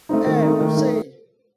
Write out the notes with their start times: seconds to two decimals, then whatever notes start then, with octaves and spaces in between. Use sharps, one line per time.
0.09 A3 C4 D#4
0.26 D#3
0.42 D#4
0.48 A3
0.60 D#3
0.77 A3 D#4